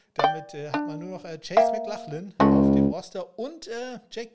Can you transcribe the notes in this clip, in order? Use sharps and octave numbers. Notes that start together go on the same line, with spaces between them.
D5 G5
D4
A#3 E5 G5
C#2 G#3 A3 F#4